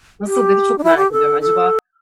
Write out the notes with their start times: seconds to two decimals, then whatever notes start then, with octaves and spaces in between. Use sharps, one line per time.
0.26 G4
0.78 D4
0.84 E4
0.97 G4
1.12 A4
1.41 A4